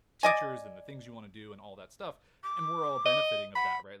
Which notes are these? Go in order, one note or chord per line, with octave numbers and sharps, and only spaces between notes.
D5 D#5 G#5
D6
D#5
F#5 B5